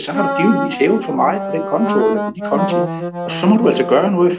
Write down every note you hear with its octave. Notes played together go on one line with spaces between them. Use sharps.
C#4
B3
C#4
C4
F#3
G3
G#3
A3
G#3
G#3
G3
F3
D#3
E3
F3
F3
E3
F3
F3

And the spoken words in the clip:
så har du givetvis hævet for meget på den konto eller på de konti, og så må du altså gøre noget